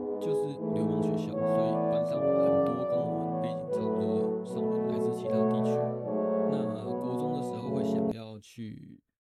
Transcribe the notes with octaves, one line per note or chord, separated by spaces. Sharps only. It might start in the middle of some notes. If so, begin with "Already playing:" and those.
Already playing: G#2 G#3 B3
G#4
G#2 E3 A3 B4
A2 E3 B3 C#5
D5
F#2 C#3 E3 D5
A2 E3 B3
C#5
A2 F#3 A3 B4
A4
B2 F#3 A3 B4
A4
B2 A3 C#5
D5
G#2 F#3 A3 C#5
B2 F#3 B3
B4
F#2 C#3 F#3 A3